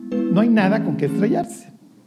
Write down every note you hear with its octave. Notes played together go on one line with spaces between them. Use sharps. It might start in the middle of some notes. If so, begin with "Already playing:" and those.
Already playing: G#3 B3 E4
G#3 B3 E4 B4
E3 A3 C#4 G#4
E3 A3 C#4 G#4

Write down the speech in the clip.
no hay nada con que estrellarse.